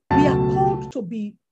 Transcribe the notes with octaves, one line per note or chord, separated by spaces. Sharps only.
C#2 B2 F#3 A3 A5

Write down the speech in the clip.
We are called to be